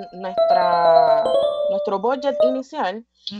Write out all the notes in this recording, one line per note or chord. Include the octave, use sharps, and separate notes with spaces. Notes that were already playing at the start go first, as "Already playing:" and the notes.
Already playing: F5
E5
F5
E5
F5
E5
F5
E5
C5
C#5
D5
D#5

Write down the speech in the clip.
Nuestra, nuestro budget inicial.